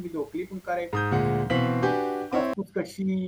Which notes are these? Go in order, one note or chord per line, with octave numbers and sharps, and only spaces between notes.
G#2 D#6 G6
D2 A#2 G#3 F#5
B2 E3 C4 F5 B6 F#7
D4 F#4 G4 B4 G#5 G6
C4 E4 C#5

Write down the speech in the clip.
videoclip în care a spus că și,